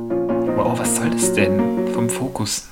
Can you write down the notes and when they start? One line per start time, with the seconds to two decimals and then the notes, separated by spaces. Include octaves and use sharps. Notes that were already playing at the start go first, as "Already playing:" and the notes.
Already playing: A#2
0.10 F3 C#4 F4
0.29 A#2 C#4 F4
0.47 F3 C4 D#4
0.67 A#2
0.85 A#3
1.04 A#2
1.22 F#3
1.40 F#3 C#4
1.59 A#3
1.77 F#3
1.95 F#3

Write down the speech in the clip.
wow, was soll das denn vom Fokus?